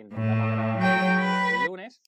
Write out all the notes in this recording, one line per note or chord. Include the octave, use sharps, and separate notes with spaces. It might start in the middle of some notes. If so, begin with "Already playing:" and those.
A2
F#3 G5
B4